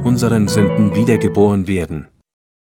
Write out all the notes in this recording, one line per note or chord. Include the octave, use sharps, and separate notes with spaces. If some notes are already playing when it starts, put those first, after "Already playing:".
Already playing: E2 C#3 F#3
A2 E3 B4
B4
C#5
B4
A4